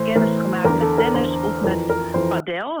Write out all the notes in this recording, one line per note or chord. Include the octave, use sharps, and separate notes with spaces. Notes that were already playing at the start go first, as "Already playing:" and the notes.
Already playing: A2 E3 C5
A2 E3 A#4
E2 D3 A#4
A4
A#4
E2 D3 C5
F2 E3 A#4
A#4
F2 E3 C5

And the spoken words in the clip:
kennis gemaakt met tennis of met padel.